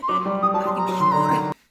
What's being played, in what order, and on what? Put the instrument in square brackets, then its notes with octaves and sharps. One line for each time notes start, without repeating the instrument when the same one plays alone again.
[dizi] C6
[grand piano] F#3 [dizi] D6
[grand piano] G3
[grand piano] G3 [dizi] D#6
[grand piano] F#3 [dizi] A5
[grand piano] G3 [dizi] C6
[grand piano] F#3 [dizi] A#5
[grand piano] F#3
[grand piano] D#3 [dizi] C6
[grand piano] D3 [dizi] A#5
[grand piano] D#3